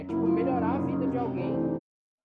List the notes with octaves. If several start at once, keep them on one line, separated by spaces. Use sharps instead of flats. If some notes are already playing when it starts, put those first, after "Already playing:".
Already playing: F#2
C#3 F#3 A#3 E4
F4
F#2 D4
D#4
C#3 F#3 A#3 D#4
D#4
C3
E3 A3 C4 D4
D#4